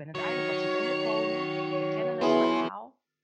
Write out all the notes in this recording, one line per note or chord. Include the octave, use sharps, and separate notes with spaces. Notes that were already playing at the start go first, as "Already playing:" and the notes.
D#3 F#3 C#5
F3 B3 E4 G#4